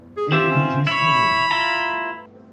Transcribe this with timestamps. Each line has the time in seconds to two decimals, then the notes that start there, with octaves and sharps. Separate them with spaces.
0.17 G#4
0.32 C4 F4 G4 E5
0.51 C#4
0.87 E4 C#5 B5
1.51 E4 F4 A#5